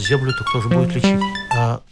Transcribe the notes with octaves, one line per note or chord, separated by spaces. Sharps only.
A6
F6
C#6
F3
G3
B5
A6
A5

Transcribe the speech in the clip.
землю, то кто же будет лечить? А,